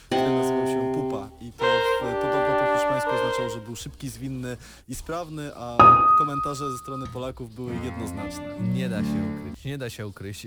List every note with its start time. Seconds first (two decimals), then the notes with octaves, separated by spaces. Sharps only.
0.11 C3 D#5 F#5
1.60 A#4 C5
2.01 D4 G4
3.04 A#4 C5
5.80 D#6
7.67 F2
8.15 D4
8.54 F#3
8.93 D2